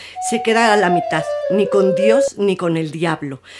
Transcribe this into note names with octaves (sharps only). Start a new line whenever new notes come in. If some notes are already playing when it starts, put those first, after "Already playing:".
F#5
G5
F#5
F5
E5
D5
C#5
B4
C5
C#5